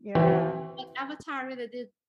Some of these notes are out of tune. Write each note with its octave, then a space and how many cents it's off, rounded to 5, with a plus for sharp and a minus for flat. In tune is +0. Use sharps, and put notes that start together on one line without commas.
E3 +0 C4 +25 F#4 +45